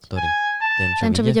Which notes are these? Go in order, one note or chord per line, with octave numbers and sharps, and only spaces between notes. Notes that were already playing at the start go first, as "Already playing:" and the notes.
G#5
A5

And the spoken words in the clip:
Ktorý? Ten, čo, ten, čo vyjde?